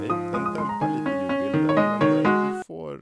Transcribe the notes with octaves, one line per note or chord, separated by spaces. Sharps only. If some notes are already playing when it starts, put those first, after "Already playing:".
Already playing: G#2
F3 D#6
G#3 D#6
D#6
G#3 C6
A#5
D#3 G#5
C#4
C#4
D#3
C#5
G#3 D#5
D#3 C#5
G#3 F#4